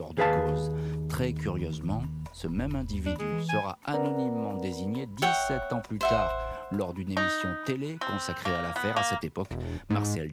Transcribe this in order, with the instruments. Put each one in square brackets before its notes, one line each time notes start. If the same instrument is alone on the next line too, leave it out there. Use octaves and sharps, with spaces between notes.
[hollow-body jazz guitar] D#2 G#4 B4 F5 A5
[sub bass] D#2
[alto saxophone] D4
G#3
[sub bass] E3
[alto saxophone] G#5
[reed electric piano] C4 A#4 B4 D5 F#5 A#5
[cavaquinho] C#5 E5 F#5 G5
C5 E5 F#5
[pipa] D#4
C4
A#3
B3
A#3
[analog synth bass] E1
G#2